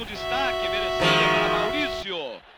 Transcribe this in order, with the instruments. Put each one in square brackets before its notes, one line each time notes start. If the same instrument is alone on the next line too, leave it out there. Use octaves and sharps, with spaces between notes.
[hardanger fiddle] F#4 E5
[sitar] D#3 F3 G#3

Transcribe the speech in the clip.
o destaque merecido é para Maurício